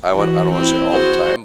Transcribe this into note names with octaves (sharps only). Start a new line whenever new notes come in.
E3 F#4
C4 E4
F#4 G#4 C5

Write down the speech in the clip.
I, want, I don't want to say all the time,